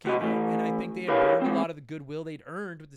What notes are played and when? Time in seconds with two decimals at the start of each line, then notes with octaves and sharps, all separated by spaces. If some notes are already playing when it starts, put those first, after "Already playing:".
0.05 D2 F#4 D#5
0.21 E3 A3
1.08 E4 G4 A#4 B4 C#5 F5
1.42 G#3 C4